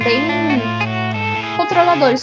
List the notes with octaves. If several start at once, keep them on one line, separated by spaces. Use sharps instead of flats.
A2 F4
D4
F#4
F4
G#4
F#4
G#2 A4
A2
G#4
B2
C#3